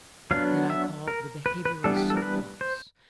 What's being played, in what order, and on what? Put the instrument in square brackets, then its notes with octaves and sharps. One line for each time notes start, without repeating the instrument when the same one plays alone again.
[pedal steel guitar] F#3 B3 D4 F5
E5
A#4
B4
B4
E3 G3 B3 D4 A4
G4
A4
A#4
B4
C5